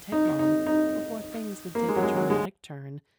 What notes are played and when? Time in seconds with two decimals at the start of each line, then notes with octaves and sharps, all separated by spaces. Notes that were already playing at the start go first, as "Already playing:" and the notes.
0.12 D#4
0.39 D#4
0.67 D#4
1.75 A#3
1.89 G#3
1.96 F#3
2.03 G#3
2.16 F#3
2.30 G#3